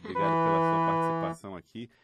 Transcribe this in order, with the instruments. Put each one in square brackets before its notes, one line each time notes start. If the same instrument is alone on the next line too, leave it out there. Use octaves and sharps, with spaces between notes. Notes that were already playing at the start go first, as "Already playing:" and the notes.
[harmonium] E3 [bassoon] B4